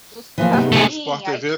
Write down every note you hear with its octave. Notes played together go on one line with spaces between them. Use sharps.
E3 F3 A#3
C3 B3 D#4
A3 G#4